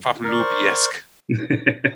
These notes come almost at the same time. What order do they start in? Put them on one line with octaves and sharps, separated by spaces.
A#4 D5 C#6 C5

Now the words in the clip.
Pfaffenlubiesk.